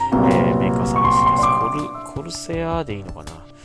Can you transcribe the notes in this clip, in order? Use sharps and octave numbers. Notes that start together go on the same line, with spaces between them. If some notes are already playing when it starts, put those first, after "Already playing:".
Already playing: A#5
C2 A#2 F#3 B3
C#6
C6
C6
D6